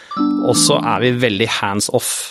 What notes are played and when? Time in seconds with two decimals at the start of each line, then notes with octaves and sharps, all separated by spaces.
0.11 D6
0.16 G3 B3 D4 E6
0.54 E3 A3 D4 D6
0.67 C6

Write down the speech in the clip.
Og så er vi veldig hands off.